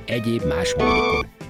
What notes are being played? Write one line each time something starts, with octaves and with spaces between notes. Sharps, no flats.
D#5
B4
A3 B3 C#6 D6